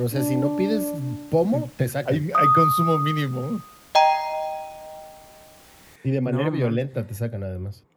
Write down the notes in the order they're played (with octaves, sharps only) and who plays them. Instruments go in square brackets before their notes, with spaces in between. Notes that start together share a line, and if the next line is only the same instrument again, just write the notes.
[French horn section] D4
[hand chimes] D#6
[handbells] D#5 G5 A#5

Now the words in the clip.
O sea, si no pides pomo, te sacan. Hay, hay consumo mínimo. Y de manera violenta te sacan además.